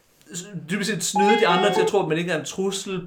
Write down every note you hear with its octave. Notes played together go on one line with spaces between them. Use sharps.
G#5
G#4
F#4
C5
G#4 A4